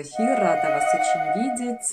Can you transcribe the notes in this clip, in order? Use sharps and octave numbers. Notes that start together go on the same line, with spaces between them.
D#5 F5 F#5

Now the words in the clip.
эфир, рада вас очень видеть.